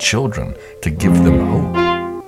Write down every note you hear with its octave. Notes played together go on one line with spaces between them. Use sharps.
F2 F3 G#3
F4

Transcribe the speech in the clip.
children to give them hope.